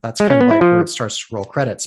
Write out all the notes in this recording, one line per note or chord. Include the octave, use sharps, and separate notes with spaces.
G#3
C#4
B3
E4
F3